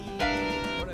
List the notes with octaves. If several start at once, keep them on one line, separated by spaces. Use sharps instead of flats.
D4 A#4 B4 E5 F5